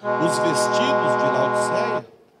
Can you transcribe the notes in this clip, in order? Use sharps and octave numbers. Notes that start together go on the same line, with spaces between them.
B2 G#3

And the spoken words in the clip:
Os vestidos de Laodiceia,